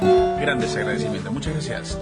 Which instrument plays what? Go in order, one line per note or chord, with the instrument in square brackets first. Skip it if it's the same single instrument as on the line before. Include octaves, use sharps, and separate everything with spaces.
[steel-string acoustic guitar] F#4 F5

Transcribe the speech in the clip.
Grandes agradecimientos. Muchas gracias.